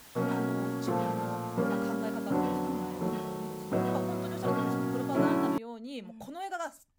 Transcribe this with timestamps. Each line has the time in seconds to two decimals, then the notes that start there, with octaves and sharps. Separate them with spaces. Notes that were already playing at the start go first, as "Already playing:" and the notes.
0.15 B2 F#3 A#3 C#4
0.86 A#2 F3 A3
1.57 G3 A#3 C#4
2.30 F2 D3 F#3 B3 D4
3.01 D#3 F#3 A3
3.71 A2 F#3 B3 D#4
4.44 B2 F#3 A#3 C#4
5.15 D3 F#3 A3 C#4 E4